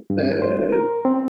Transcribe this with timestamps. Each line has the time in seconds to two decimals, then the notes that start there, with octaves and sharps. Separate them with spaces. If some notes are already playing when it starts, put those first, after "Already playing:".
0.10 G2
0.42 C5
0.72 A#4
1.05 C4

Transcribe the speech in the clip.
uh,